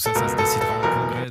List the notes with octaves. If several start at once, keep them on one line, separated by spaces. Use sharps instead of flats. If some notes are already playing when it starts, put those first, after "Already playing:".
A4
C#2 B2 A#4
A4
A4
F#1 E2 B2 A#4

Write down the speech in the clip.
ça, ça se décidera en congrès,